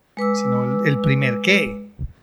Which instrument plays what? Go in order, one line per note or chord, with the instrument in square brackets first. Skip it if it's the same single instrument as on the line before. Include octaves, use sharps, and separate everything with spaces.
[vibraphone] G#3 B4 D6 E6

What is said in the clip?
sino el, el primer qué.